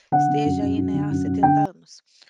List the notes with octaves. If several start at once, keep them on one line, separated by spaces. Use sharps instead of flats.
D3 F#5
D3
F#2
F#2
F#2
D3
F#2
F#2
D3 G5